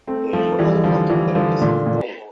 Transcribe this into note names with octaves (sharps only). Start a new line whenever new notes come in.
A3 C4
F3 A3
E3 G3
D3 F3
E3 G3
D3 F3
A#2 D3
A#2